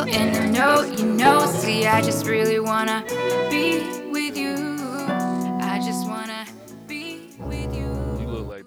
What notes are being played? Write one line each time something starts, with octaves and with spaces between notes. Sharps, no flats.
F#2 C4 D#5
E3
D3 G3 F4 A4 B4 A5
B2 F3 D5 D#5
A2 D#3 C#4 E5
B4
F#3 B3 D5
C#2 B2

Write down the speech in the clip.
and I know you know. See, I just really wanna be with you. I just wanna be with you. You look like